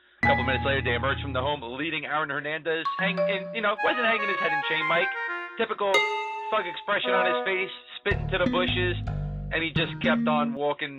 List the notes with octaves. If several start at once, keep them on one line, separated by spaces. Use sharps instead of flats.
E2 A#2 A#3 G#5 B6
C#6
F3
D5
G#5
D#5
C#5
C#5
G#5
A#4
C6
G5
A#4
F4
G#4 A5 D#6 C7
B3 D#5
D1
B3
G#1
G1
D#3
A#3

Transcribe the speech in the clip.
a couple minutes later, they emerged from the home, leading Aaron Hernandez, hang in, you know, wasn't hanging his head in shame, Mike. Typical thug expression on his face, spit into the bushes, and he just kept on walking.